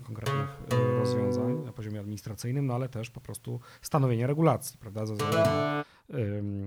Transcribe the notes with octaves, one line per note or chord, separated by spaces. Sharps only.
C#3
B2
D3
E3
D3